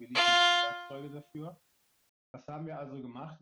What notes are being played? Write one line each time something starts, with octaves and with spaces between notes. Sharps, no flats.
F4